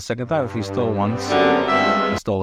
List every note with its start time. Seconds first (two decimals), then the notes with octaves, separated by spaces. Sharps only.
0.14 G2
0.93 G3 B3 C4
1.29 F#2 D3
1.67 G2 G#3 F4 E5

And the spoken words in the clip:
second time if he stole once and stole